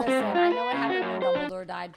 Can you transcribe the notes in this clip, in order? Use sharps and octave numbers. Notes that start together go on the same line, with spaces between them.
C4
G#2
F4
B4
C#3
F#4
F#2
C5
D4